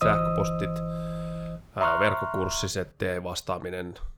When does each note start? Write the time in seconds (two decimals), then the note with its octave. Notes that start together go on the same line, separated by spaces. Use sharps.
0.01 G1 E3 C5 D#5 D#6 E6
1.81 E5 A#5 C6 C#6 F6 F#6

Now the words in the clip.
Sähköpostit, verkkokurssisettejä vastaaminen,